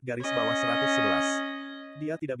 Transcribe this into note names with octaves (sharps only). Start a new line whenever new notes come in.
C#4 D#5